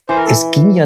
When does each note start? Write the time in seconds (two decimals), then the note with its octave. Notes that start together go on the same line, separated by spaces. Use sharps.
0.09 E3 C5
0.17 A#4
0.25 A4